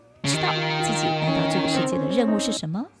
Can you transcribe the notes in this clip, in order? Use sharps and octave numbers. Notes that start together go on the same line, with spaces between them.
C#3
D#3 G4
F4
F4
C#4
C#4
C4
C#4
C#4
D#4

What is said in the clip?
知道自己来到这个世界的任务是什么。